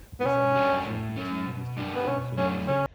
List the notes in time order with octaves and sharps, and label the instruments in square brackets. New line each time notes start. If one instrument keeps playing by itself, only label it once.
[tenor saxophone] B3
[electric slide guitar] B2 [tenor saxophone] C#4
[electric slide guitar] G3 D4 F#4
A2
F#3 C#4
B2
G3 D4 F#4
[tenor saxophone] B3
[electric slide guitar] B2 [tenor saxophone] C#4
[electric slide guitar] F#3 A3 D4 F#4 [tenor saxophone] C#4
[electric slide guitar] C#3 [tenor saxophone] C#4